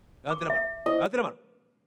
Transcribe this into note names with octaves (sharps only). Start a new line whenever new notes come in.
D6
E5
E4 C5 D#5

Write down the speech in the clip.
levante la mano, levante la mano.